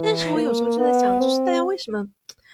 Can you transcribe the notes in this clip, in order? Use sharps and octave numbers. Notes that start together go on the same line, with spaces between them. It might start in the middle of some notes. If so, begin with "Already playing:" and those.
Already playing: E3
A#3
B3
C4